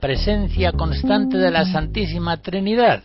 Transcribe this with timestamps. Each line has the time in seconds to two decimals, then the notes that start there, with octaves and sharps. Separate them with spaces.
0.15 D#1
0.57 E2
0.73 C#2
1.03 C4
1.57 F#3
1.81 G#1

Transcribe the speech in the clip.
presencia constante de la Santísima Trinidad.